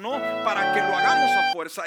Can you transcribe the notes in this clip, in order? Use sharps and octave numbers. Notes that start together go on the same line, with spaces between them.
A2 E3 B3 E5
D3 F#3 A3 G5
D3 F#3 B3 G5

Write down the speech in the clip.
¿no? Para que lo hagamos a fuerza.